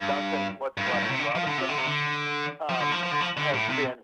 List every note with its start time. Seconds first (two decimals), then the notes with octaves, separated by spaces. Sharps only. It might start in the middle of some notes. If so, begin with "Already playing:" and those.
Already playing: G2
0.77 G2
0.86 A2
0.94 G2
1.02 A2
1.10 C3
1.19 D3
1.35 F3
1.47 D3
1.58 C3
1.69 D3
1.78 C3
1.86 D3
2.69 F3
2.80 D3
2.91 F3
3.03 F3
3.11 D3
3.20 F3
3.37 D3
3.54 A2
3.70 C3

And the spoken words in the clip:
Duncan, what's his last name, Robinson. Um, has been